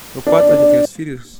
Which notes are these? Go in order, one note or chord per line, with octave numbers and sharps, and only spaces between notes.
D4
D4